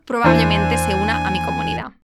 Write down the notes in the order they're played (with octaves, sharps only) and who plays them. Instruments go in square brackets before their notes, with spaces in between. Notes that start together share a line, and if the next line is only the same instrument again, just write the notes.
[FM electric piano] E2 E3 A#3 [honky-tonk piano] D4 E4 C5 [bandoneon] G#5